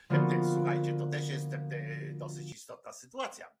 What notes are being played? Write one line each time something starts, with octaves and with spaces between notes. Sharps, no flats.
D3 F3 A#3 B3 F4 F#4